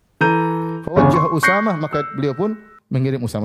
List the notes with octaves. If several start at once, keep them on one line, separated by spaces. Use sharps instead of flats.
E3 A4 A#5 G6 D#7
G1 E2 C#3 D4 G#5 C#6
C6 C#6
C#6 F#6 G6 A#6 C7 C#7
E6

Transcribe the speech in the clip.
Fawajjah Usama maka beliau pun mengirim Usama.